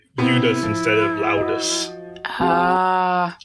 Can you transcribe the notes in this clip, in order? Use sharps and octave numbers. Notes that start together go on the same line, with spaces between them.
C3 B3 C4 E4
F3
F#4 D#5
C4 F#4 G#4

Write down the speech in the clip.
Judas instead of laudus. Ah,